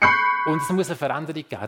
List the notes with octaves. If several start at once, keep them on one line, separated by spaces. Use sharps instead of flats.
B5 C#6 F#6 G6 C7 C#7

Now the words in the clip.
Und es muss eine Veränderung geben.